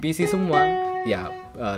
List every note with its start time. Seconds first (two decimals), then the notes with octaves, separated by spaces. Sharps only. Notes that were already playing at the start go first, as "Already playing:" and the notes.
0.22 G#4
0.53 F#4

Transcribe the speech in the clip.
PC semua. Ya eh,